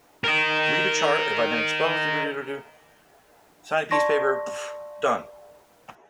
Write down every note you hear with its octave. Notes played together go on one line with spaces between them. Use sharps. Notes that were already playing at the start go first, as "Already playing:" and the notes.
A#4 D#5
D5 A5 C6 C#6 A#6